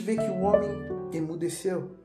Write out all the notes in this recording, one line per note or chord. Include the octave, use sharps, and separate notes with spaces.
D3 E5
E2
D5
D3
F#3 F#4